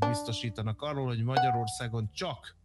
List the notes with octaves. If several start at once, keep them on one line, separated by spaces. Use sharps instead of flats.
D4
F#5